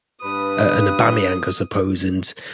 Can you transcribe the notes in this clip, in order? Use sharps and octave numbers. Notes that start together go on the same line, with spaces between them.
G2 B4 D#6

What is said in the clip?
a an Aubameyang, I suppose, and,